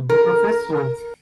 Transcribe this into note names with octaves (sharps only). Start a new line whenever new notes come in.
A#4